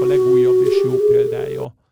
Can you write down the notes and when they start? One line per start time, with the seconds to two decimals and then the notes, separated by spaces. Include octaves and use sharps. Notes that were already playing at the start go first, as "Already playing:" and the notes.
Already playing: F#4
0.65 G#4
0.71 G4
0.89 G4
0.98 G#4
1.25 A4